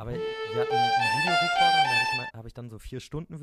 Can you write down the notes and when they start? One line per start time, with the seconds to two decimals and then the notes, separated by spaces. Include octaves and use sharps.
0.16 A4
0.73 G5
1.02 A5
1.30 F5
1.58 G5
1.87 A5